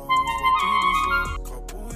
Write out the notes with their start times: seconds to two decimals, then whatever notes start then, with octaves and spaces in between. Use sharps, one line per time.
0.09 C6
0.26 A#5
0.43 C6
0.55 D#6
0.59 C#6
0.72 C6
0.83 C#6
0.94 D#6
1.10 F6